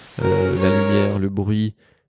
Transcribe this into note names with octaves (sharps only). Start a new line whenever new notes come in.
F#3 C#4 F#4 A#4
F#3 A#4 C#5
C#4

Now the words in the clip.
euh, la lumière, le bruit,